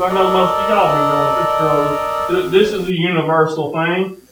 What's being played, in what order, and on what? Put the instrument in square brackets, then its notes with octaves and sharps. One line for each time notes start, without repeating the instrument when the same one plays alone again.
[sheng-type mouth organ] A4 A#4 D5 D#5